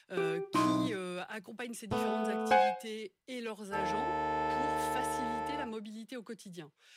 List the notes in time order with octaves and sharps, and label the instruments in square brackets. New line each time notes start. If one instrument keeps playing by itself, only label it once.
[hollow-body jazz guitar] G4
B1 D#4 E4 D#5 C6
[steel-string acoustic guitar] A3 B3
[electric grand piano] C5 F#5 G#5
[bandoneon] D#2 A4